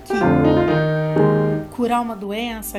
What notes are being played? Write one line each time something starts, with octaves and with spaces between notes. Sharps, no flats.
G4
F1 F2 D3 F3 F4
D#4
F4
D#3 D#4
D#2 D#3 G#3